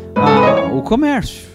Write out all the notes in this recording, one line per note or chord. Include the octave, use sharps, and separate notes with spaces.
G#2 B4
A4
G#3 B4
D#5
E3 C#5
C#5
C#4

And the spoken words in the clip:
a, o comércio.